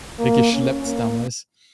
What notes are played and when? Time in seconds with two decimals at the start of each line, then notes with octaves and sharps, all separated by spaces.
0.19 A#3
0.53 C#4
0.85 A#3